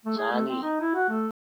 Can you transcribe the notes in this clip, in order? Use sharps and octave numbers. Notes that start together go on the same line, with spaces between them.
A3
G#4
A3
C4
D#4
E4
F#4
A3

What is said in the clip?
Johnny.